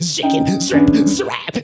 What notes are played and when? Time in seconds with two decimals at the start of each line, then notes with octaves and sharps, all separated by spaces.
0.23 C#4 D#4 G5
0.72 E2 B3 C#4 D4 G#5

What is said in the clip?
chicken, zrip, zrap.